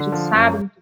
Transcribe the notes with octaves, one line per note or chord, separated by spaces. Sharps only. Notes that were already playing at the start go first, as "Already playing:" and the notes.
Already playing: D3
F3
F#2